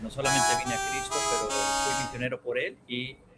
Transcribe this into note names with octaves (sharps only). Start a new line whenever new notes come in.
E4 F#4 G#5
G4
E4 G#4
C#4 D#4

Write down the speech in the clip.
No solamente vine a Cristo, pero fui misionero por él y,